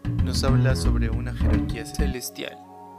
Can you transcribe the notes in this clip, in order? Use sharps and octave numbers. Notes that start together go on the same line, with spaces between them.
A#1
F2
D#1
B2
E2
A#1
A#1
D1
D3
D3
B1